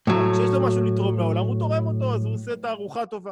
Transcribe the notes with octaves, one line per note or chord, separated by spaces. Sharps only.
A2 F#3